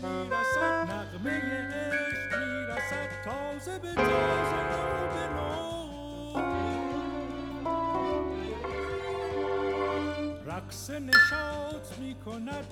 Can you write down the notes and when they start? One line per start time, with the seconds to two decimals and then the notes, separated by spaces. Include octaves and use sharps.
0.02 F#3
0.30 C5
0.60 E4
1.24 C#4 C5 G6 B6
1.91 F#6 G#6 C#7 D7
2.30 D5 F6 F#6 A#6 C#7
2.77 C5 G#5 G#6 B6
3.97 D2 B3 G#4 C5 D7
6.35 C#4 F4 F#5
7.65 E4
7.94 F#4
8.64 G4 B4 F5 A5 C6 C#6
11.13 F6 A6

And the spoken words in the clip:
می‌رسد نغمه عشق می‌رسد تازه به تازه نو به نو. رقص نشاط می کند